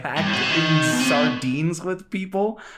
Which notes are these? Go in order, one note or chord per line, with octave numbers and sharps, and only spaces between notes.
G2
A2
B2
C3
D#3
B2
C3
B2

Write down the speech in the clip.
packed in sardines with people?